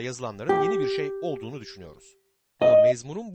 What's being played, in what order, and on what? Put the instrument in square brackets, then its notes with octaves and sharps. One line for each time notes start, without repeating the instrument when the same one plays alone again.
[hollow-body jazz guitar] G4
D#5